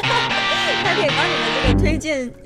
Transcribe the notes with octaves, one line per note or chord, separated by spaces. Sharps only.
C3 A#4
A#2 G4
C#2
A#2 D#3
G#1 G2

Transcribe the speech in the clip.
他可以帮你们这个推荐